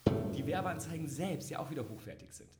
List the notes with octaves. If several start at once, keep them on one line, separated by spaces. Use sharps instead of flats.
F#2 A2 A3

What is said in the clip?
die Werbeanzeigen selbst ja auch wieder hochwertig sind.